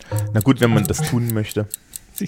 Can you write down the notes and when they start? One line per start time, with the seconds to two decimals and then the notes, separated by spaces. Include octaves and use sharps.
0.12 G#2
0.72 D3
0.77 C3
0.99 D#3